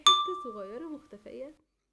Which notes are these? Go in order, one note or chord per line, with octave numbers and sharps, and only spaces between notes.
D6